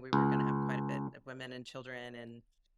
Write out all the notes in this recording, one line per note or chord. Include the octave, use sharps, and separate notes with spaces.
C#2